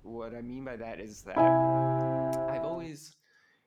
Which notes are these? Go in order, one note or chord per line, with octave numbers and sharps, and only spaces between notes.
C3 E4 E5 G#5